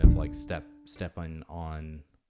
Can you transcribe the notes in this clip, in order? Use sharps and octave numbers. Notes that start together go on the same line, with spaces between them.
D4